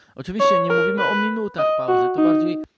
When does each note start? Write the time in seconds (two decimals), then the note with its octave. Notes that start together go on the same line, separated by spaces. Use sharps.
0.40 C#5
0.70 A#4
0.98 B4
1.58 D#5
1.88 F#4
2.18 D#4